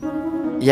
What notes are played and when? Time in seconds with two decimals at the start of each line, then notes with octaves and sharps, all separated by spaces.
0.02 C#4 D#4
0.22 E4
0.33 C#4
0.43 B3 D#4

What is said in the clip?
Y